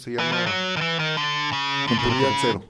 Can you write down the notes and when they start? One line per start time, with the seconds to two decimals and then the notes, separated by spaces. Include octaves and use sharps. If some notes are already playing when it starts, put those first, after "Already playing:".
0.19 E3
0.32 F3
0.46 F#3
0.76 D#3
0.81 E3
0.99 D#3
1.17 D3
1.53 C#3
1.88 D3
1.99 C#3
2.10 C3
2.20 C#3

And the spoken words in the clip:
se llama Impunidad Cero,